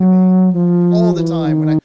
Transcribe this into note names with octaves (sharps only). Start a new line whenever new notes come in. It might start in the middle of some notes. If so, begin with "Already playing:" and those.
Already playing: F#3
F3
E3
D#3